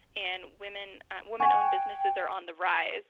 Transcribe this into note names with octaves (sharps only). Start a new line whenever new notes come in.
F#5 G#5 C#6
G5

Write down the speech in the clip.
and women uh, women-owned businesses are on the rise.